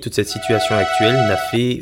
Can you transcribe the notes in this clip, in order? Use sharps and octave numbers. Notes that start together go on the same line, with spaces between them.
E5 F#5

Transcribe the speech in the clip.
toute cette situation actuelle n'a fait